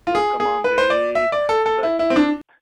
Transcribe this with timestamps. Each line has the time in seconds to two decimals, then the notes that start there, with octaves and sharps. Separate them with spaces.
0.07 F4
0.15 G#4
0.40 G#4
0.64 B4
0.78 C5
0.90 D5
1.15 E5
1.32 D5
1.49 A4
1.66 A4
1.83 E4
1.99 E4
2.10 C4
2.16 D4